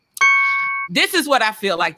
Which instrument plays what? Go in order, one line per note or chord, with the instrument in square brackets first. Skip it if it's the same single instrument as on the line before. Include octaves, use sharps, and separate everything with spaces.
[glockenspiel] C#6 G6 C#7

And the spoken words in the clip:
This is what I feel like.